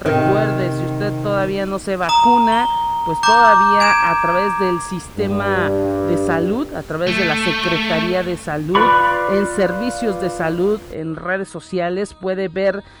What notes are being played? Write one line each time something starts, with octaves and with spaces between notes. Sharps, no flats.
C3 D#3
A#5 D#6
G7
A#5 D6 G6
G#6 D7 E7
G2
A3
F4 B4 D5 B5 C#6